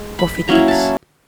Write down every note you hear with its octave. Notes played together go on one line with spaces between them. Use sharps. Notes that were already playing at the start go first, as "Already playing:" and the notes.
Already playing: G#3
B5
F#3 A#3 C#4 E4 A#5
A5